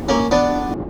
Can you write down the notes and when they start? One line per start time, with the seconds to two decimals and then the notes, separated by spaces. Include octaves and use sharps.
0.09 A#3 C#4
0.31 B3 D4